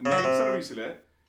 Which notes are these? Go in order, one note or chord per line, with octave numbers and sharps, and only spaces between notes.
C#3
F#3
F#4
C3